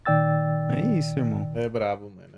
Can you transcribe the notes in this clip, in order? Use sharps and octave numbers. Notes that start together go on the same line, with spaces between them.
A#2 D#3 D5 G5 E6 A6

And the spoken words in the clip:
É isso, irmão. É brabo, mano.